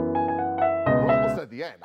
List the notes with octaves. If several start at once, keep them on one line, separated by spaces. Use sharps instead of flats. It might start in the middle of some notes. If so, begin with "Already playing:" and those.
Already playing: F#2 E3 B3
G#5
G#5
F#5
F#5
E5
C#2 B2 G#3 B3 D#5
E5